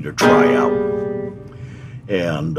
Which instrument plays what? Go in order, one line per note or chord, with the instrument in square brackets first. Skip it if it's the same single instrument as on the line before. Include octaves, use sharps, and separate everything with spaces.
[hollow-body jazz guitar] G3 A#3 B3 G#4 D#5 G5